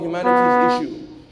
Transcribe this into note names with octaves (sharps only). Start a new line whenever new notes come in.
B3